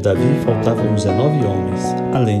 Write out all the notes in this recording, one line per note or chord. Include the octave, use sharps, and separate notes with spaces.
B2 E3
A2 F#3
G#2 D#4
B2 F#4
F#3
F#3